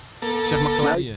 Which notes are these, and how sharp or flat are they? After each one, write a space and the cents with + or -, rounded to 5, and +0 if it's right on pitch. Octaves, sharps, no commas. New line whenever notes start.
A#3 +45 A4 +10